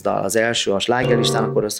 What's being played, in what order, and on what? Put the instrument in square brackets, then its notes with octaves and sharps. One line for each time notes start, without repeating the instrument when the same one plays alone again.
[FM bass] C#3 [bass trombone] A#3 [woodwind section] D#4 F#4 G4 [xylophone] B4 C5 F7